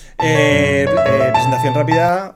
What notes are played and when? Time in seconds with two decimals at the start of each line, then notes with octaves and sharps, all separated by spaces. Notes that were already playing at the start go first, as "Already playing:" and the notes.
0.20 B2 A5
0.35 C#5
0.49 F#2
0.87 C#5
0.97 E5
1.06 A2 C#5
1.20 E5
1.34 B2 A5
1.63 B2
1.91 A5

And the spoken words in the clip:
eh, eh, presentación rápida.